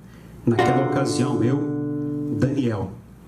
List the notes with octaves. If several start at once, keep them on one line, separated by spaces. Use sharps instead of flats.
B2 D3 F4 F#4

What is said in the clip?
Naquela ocasião, eu, Daniel,